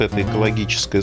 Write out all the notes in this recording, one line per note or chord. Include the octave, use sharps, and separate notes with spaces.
G#2
G2
A#2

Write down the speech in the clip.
эта экологическая